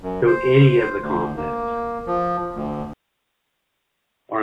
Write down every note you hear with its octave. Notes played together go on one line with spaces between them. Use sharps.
F#2
C5
D2
A#3
F3
D2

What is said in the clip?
to any of the continents or